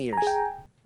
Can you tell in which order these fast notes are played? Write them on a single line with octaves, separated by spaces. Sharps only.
A#5 G#5 G#4 G5